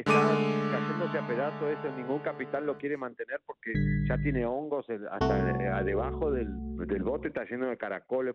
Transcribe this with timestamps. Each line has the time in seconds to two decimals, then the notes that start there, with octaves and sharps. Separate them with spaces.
0.06 D3 G#3 A3 D6 D#7
3.74 A1 D3 G3 G#6 B6
5.21 C2 A3 F#4